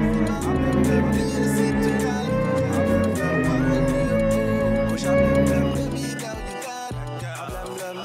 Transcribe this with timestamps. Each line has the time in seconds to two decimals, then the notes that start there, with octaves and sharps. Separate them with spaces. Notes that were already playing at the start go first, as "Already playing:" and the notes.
Already playing: G#2 D#3 A3 E4
0.42 D#2 C#3 G#3 C4 F#4
0.88 A4
1.34 D#2 C#3 G#3 A4
2.26 F#2 D#3 A3 C4 C5
2.72 C#5
3.18 E2 C3 D#3 D#5
3.64 C#5
4.11 A2 E3 C4
5.02 D#2 C#3 G#3 C#4 C#5